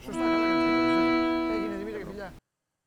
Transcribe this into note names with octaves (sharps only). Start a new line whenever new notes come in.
B3 E4